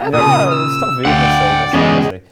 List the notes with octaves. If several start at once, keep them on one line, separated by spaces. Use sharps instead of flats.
A#2 C#3 D#6
E6
D2 D5 F#5 G5
E2 G#3 C#4 G#4 D#5 G#5